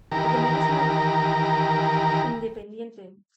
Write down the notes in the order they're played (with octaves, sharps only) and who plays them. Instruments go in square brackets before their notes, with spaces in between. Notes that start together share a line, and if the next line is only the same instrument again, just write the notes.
[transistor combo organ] D#3 E3 G4 A#4 A#5